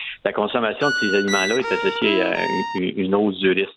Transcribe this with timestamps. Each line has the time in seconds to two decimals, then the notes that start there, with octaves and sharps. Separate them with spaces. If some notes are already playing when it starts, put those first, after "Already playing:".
0.81 F#6
1.29 B6
1.62 A#4
2.05 E4
2.37 A#5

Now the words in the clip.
La consommation de ces aliments-là est associée à une, hausse du risque.